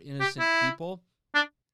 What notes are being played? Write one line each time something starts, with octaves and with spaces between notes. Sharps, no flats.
G4
E4
D4